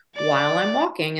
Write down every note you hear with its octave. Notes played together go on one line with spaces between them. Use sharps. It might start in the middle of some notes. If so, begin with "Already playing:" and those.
D5 D6